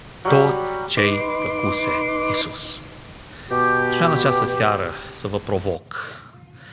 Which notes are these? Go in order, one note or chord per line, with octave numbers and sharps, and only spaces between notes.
F#3 G3 G4
D#4 B4 C6 D6
B2 G4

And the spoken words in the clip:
tot ce-i făcuse Isus. Aș vrea în această seară să vă provoc